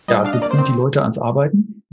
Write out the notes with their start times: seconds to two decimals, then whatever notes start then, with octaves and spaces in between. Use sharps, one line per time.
0.08 G3 D#5
0.25 D4 F5
0.33 D#5
0.42 A#3 D5
0.51 C5
0.58 C4